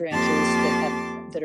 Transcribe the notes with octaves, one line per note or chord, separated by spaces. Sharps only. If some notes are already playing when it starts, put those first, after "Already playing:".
F2 A#3 G4 A5 C6 D6